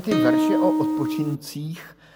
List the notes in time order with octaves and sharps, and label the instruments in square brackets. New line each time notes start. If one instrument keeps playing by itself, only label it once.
[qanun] D#4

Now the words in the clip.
ty verše o odpočincích